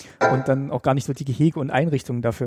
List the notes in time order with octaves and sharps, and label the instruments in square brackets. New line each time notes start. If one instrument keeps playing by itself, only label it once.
[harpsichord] C4 E4 A4 F5 G5